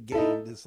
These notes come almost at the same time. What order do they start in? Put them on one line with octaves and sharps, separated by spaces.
A4 E4 D#4